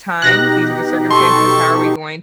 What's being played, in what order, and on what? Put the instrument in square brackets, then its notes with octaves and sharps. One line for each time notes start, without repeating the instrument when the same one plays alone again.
[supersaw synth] B2 D#4 G4 [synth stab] F#6 A#6
[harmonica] A4 C#6 [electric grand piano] C6